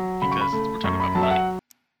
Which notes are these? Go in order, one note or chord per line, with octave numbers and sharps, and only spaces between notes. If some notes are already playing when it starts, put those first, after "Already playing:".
Already playing: F#3
C#3 B5
C#6
B5
A3
F#2 C#6
B5
F#3 A5
E5
F#5